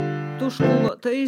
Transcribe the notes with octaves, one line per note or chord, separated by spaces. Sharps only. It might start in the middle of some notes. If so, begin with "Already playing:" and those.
Already playing: D3 G3 F4
D3 F3 A3 C4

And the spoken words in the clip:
Tu skolotāji